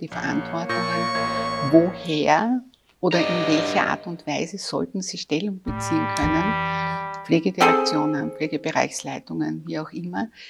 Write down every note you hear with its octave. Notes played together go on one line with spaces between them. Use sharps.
A#1 A#3 C#5
A#2 C#6 G6 A#6
A1 G#6
G2 F#3 D4 D#5 A#5
A2 G3
F2 E3
C4 G#4 A4